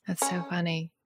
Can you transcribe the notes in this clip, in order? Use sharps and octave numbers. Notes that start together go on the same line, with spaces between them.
C#4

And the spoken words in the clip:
That's so funny.